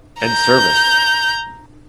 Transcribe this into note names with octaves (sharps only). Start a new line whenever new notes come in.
A#5 G6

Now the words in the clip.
and service.